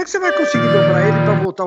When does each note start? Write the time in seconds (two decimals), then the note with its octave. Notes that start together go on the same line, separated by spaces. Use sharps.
0.24 G4 D5
0.54 A#2 D#3 F3
1.02 G3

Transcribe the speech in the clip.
é que você vai conseguir dobrar ele para voltar